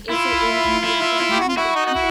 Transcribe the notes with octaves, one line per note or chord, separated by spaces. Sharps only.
E4 F4
E4
E4
E4
G4
F#4
F4
E4 F#4
D#4
D#4
E4